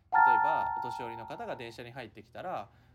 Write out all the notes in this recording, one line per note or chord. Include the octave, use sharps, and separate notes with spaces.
F#5 G5 A5 A#5 F6 A6